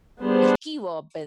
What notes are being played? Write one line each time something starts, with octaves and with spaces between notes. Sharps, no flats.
G3 B3 D4 G#4 C5